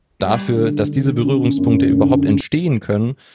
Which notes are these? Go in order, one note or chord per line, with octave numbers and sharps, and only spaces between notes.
G3
D3
D3
C#4
F#2
D3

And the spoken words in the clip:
dafür, dass diese Berührungspunkte überhaupt entstehen können,